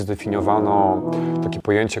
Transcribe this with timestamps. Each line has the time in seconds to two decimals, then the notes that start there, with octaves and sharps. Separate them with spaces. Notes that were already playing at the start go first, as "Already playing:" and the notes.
0.23 F2 A#2 F#3 D#4 E4
1.01 B2 E3